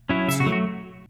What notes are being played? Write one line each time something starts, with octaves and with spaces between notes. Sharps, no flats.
F#3 C#4 E4
C#3 E5
F#4
F#3 A3
F#4